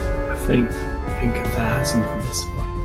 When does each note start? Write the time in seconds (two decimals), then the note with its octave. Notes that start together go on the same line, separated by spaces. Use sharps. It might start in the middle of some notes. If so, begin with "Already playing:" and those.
Already playing: B2 D3 D4 G#4 C#5
0.39 C#4 F#4 A4
0.99 C#3 G#4 B4 F#5
1.19 B2
1.39 B2 D3
1.53 F#3
1.60 C#3 E3 E4 A4 D5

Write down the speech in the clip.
I think I think a thousand for this one.